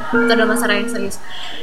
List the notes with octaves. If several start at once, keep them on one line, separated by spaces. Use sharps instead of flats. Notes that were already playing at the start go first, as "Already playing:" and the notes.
B3 A#4 F6